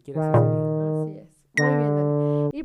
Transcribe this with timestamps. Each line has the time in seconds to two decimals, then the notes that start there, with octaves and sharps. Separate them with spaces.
0.15 D#3
0.34 A#2 C#3
1.57 D3 A#6